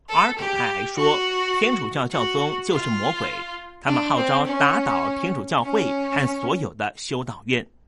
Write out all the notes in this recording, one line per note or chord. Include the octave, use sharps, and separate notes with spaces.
A4
G4
F#4
F#4
F4
D4
C4
C#4
C#4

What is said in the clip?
阿尔比派还说，天主教教宗就是魔鬼。他们号召打倒天主教会和所有的修道院。